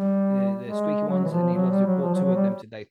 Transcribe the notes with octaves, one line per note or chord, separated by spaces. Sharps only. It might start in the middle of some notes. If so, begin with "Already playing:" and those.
Already playing: G3
G#3
F#3
E3
F3
F#3
G3
F#3
F3
F#3
F#3
G3